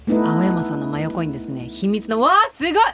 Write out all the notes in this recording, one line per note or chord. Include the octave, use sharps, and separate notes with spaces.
A3 B3 D#4 E4 B4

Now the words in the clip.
青山さんの真横にですね秘密のわあすごい！